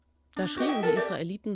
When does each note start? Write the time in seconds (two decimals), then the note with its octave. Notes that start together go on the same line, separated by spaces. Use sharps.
0.36 D4
0.57 F#4 G4 D#5 F#5
0.68 E4 D#5 E5 G5
0.83 A4 A#4
0.96 G4 D5 E5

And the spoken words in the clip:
Da schrien die Israeliten